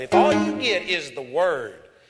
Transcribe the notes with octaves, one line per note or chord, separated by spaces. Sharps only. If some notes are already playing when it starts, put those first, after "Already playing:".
G#3 F4
G#3 D#4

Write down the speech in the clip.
If all you get is the Word,